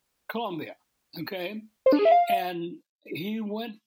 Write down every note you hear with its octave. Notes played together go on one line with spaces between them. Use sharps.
C5
D4
G#4
E5
F5